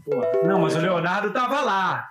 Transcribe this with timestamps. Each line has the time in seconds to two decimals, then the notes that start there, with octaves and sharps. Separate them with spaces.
0.12 B4
0.23 E5
0.34 G4
0.45 E4
0.56 D#5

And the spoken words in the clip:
Porra. Não, mas o Leonardo tava lá.